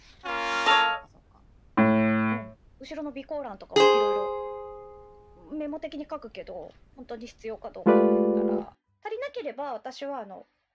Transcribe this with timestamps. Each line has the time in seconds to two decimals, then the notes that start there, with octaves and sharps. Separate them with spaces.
0.25 A#3 C#4 F4
0.66 A4 C#5 D#5 F5
1.77 A2
3.76 G#4 C5
7.86 G#3 A3 F4 G4 B4 D5